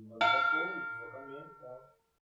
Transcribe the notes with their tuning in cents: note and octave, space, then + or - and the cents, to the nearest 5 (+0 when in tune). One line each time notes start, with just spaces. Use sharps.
A#4 -45 F5 +0